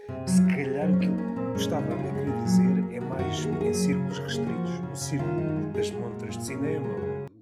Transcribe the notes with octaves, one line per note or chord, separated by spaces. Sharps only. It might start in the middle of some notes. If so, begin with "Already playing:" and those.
Already playing: G#4
C3
F#3
F4
C3 F#4
C3 G#4
F#3 C5
C#4
A#3 D#4
A#3 C#4
C#4
A#2 C4
G#3 C#4
C#3
D#4
C#3 F4
G#4
F#4
G#3
G#4
A#2
F#3
A#3
A#3
D#3 F#4
F4
D#3 F#4
A#3 A#4
G#4
A#3 F#4
G#4
F#3
C#3
C#3 A#4
A#3
G#4
F3 F#4
C#3
C#3
C#3
D#3 F4
G#3 D#4
F#4
G#3 F4
G#3 G#4
G#3 F#4
A#2
A#2 F4
A#2 C#4
C#3 G#4
G#3 A#4
F#4
C#3 G#4